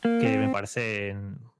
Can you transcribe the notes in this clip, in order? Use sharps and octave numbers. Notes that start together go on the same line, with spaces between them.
A#3
C4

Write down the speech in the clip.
que me parecen